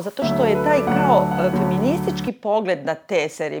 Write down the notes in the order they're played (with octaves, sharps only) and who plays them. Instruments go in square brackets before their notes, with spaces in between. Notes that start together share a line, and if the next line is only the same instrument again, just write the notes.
[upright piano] D2 D3 F#3 E5
A4
B4
D5
D2 D3 F#3 F#5
A5
F#5
D2 D3 F#3